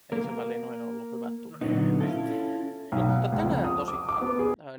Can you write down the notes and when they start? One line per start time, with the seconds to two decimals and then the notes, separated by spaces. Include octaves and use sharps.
0.12 A#3 A#4
1.61 A#2 D3 F#3 G#3 B3 D#4
2.00 C#4 E4 F4 A4
2.92 B1
3.09 F#5
3.32 C#2
3.45 F2
3.64 D#6
3.88 D6
4.09 D6
4.21 B3
4.39 G#4